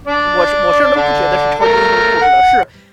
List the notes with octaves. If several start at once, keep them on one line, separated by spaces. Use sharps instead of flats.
D4 D5
D3 D4
A3 A#4
F#5